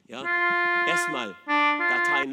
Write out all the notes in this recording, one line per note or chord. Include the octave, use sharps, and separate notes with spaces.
F4
D4
F4